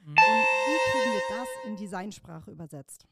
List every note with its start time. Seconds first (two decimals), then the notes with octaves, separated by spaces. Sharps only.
0.18 C5 A5 A#5